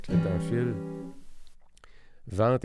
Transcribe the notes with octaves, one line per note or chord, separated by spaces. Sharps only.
E3 G3 C#4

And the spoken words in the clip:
que le temps file. Vente